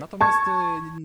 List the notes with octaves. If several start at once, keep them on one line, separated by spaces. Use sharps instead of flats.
A5 C#6 G#6